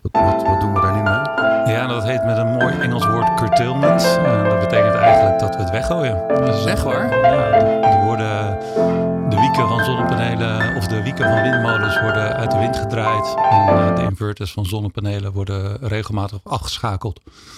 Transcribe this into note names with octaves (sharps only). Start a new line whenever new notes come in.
A2 G3 C4 A5
A5
D6
F6
A2 A3 C4 F6
F2 D3 F3 G6
G6
D6
A5
F5
A2 F3 C4 D5
C5
D5
C5
D5
F5
A2 A3 C4 G5
F2 C3 A3 D5
C5
C5
F5
D5
A2 A3 C4 F5
G5
F2 C3 F3 A3
A5
C6
G6
F2 F3 C4
A6
A2 G3 C4 G6
A6
G6
F6
F6
G6
F6
A2 G3 C4
C6
A5
G5
A5
F2 F3 A3 C4 D5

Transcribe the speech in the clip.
Wat, wat, wat doen we daar nu mee? Ja, dat heet met een mooi Engels woord curtailment. En dat betekent eigenlijk dat we het weggooien. Dus, Echt waar? Uh, ja, er worden de wieken van zonnepanelen of de wieken van windmolens worden uit de wind gedraaid. En uh, de inverters van zonnepanelen worden regelmatig afgeschakeld.